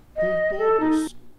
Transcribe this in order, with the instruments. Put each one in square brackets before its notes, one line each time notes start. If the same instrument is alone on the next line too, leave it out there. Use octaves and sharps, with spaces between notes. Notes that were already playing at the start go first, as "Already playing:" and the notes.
[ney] D#5
A4
D#4